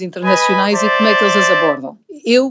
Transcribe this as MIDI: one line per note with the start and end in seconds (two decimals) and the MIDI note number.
0.24 0.64 71
0.24 0.64 75
0.24 0.64 80
0.24 0.64 83
0.72 1.72 72
0.72 1.72 74
0.72 1.72 76
0.72 1.72 81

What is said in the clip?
internacionais e como é que eles as abordam. Eu